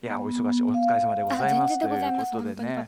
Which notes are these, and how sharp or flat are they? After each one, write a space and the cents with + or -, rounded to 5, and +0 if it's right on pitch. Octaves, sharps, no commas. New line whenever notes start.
B3 -25
F5 -10
F#5 +0